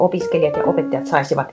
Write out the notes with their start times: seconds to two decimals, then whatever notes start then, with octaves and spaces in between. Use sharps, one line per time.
0.20 A#4
0.32 C5
0.43 D5
0.54 A4
0.65 C#4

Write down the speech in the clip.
opiskelijat ja opettajat saisivat